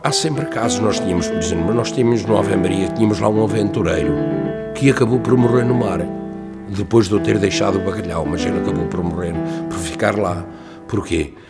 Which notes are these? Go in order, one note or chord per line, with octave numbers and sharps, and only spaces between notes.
G4
E4
B3
A3
A3
A3
A3
E3
E3
G3
E3
E3
E3
D3
E3
A3
D3
E3
G3
A3
E3
G3
A3
A3
G3
E3
G3
E3
E3
E3
A3
D4
B3
G3
D3
G3
E3